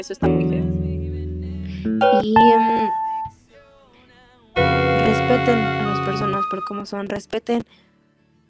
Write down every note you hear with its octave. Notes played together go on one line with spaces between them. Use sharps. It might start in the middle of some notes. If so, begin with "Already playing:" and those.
E2 D3 F#3
A2
B4 C#5 G5 F6
A5
F2 C#3 A#3 F#4 B4 F5
D#6